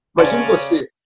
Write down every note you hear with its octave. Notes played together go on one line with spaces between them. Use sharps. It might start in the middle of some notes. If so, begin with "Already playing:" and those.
C#3 C#4 C5 D5 F#5 A5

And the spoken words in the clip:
Imagine você.